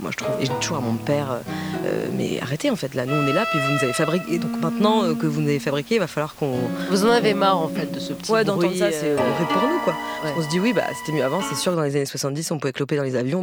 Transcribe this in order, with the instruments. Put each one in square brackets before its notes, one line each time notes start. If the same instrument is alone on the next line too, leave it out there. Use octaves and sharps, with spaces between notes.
[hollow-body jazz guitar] A3 A#3 G#4 A4 D#5
D2 A2 B3 B4 A#5
F#2 D#3 G#4
E3 E4 F#4 F#5
[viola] E5
A#3
[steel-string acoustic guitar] F3 F#3 C#4 E4 F#4 C#5
[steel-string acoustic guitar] A#3 [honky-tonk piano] D#5 G#5 A5 [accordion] B5
[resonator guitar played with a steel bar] D4 G#4 D5
A3 C#4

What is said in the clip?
Moi je trouve. Et je dis toujours à mon père, mais arrêtez en fait là, nous on est là puis vous nous avez fabriqué. Donc maintenant que vous nous avez fabriqué, il va falloir qu'on Vous en avez marre, en fait, de ce petit ouais d'entendre bruit. ça, c'est euh, horrible pour nous quoi. ouais. On se dit oui bah c'était mieux avant. C'est sûr que dans les années 70 on pouvait cloper dans les avions.